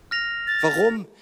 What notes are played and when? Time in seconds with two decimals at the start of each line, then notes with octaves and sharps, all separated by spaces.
0.11 F6 A#6 F7
0.47 A6